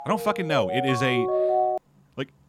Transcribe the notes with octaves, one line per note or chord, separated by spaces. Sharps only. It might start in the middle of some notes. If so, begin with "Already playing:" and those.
Already playing: F5 G#5
A#4
A#4
C#5
F#5
C#6
F#4
D#5
F#5